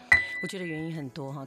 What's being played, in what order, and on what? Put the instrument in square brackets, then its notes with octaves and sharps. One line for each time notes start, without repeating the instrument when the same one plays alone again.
[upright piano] B6